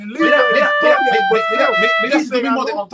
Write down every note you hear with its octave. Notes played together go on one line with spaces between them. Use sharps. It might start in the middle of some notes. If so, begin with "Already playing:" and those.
D5
D5
G5
E5
E5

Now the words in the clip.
Mira, mira, mira, mira